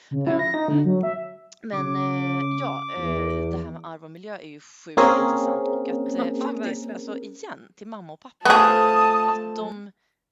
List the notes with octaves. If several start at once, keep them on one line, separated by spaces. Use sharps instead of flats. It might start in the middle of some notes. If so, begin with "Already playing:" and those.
C#3
E4
A#6
D#4
D3
F#3
E5
C#3 D6
E2
A#3 C4 C#4 G#4 A#4
A3 B3 C4 F4 G#4 A5 D#6